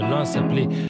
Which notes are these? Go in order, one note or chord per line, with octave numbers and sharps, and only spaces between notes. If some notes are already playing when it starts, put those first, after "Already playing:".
Already playing: C3 F3 A3 C#4 E4 F#4
C3 E3 G#3 C#4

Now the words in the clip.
L'un s'appelait